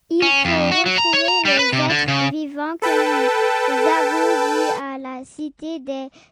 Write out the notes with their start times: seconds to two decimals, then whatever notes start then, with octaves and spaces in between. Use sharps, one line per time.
0.22 C#4
0.45 F2
0.71 F#4
0.86 F#3
0.98 A#5
1.13 C#5
1.28 A#5
1.45 G3
1.59 B4
1.73 C3
1.90 D3
2.08 C#3
2.82 A4 B4 G5 A5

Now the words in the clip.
Il faut retrouver les êtres vivants que nous avons vus à la Cité des